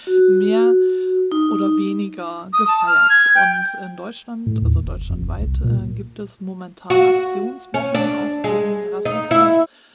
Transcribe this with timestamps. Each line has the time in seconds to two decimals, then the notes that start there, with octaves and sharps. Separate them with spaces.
0.07 F#4
1.32 D#4
2.53 D#6
2.67 A5
2.86 F6
3.09 G#6
3.35 G5
4.46 A2
4.62 D#2
4.84 F1
5.10 F2
5.22 F#1
5.38 C2
5.64 A#2
6.90 F#4
7.74 C#4
7.95 D4
8.44 G#3
9.05 D#4
9.31 E4